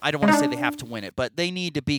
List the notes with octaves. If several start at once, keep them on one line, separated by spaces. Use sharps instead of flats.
G#3
D#4
D4